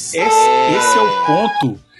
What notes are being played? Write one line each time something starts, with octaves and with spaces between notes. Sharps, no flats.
A4
B4
G#5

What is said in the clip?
esse é. esse é o ponto.